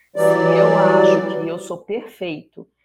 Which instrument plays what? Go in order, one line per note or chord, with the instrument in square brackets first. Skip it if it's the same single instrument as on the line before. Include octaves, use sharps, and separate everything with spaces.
[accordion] E3 F#3 G3 D5